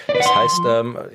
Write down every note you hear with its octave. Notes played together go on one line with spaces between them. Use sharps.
D5
B4
F#5
C6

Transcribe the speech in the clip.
Das heißt, mhm. ähm,